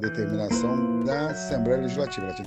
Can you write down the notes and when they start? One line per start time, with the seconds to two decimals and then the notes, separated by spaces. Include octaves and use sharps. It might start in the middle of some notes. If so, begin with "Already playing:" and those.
0.04 E3 G6
0.51 A#3 E4 F4 B4 C5
1.12 A#4
1.29 F#3 E5 G6
2.07 F#4